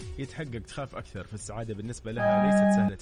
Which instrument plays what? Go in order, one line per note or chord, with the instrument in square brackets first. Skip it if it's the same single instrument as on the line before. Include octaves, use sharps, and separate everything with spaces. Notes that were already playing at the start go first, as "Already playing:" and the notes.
[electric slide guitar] G3 G5 [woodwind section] D#5 G#5